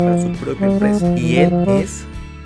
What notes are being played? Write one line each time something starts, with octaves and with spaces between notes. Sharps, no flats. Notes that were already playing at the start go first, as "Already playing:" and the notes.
Already playing: F3
G3
G#3
F3
E3
F3
F3
G3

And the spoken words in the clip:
para su propia empresa. Y él es